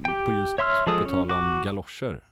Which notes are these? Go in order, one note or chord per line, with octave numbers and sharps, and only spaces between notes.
G4 G5
C#5 E5 C6 E6 F6
F3 G#3 G#4 A4 D#6
C#4
F#4 D6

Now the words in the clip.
på just på tal om galoscher.